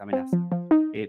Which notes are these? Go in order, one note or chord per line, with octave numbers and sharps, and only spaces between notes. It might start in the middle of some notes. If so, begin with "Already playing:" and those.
C4
F3
F3
D#4